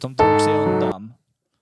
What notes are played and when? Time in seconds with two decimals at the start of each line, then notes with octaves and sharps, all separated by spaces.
0.19 G#2 A4
0.66 F#3